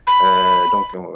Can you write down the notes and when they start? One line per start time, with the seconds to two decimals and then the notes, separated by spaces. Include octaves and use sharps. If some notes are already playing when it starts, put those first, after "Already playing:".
0.07 B5